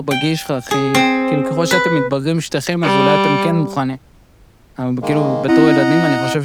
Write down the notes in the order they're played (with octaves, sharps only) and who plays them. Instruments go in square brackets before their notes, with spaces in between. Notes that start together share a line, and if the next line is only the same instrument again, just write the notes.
[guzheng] G5
G#4
C4
B4
[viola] G3
[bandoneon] D#3 G#3 A#3
[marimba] C4 E4 [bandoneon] D#5 F#5 A#5